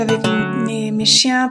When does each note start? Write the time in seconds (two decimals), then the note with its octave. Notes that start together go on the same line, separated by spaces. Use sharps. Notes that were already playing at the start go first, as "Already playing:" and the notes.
Already playing: D3 A3 C#4
0.09 E3
0.24 F#3
0.39 D3 A3 C#4
1.00 D3 A3 C#4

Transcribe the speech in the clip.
avec mes, chiens,